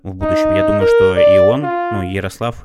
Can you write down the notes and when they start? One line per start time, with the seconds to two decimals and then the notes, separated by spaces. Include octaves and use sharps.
0.22 D#4
0.80 A#4
1.16 D5
1.63 F4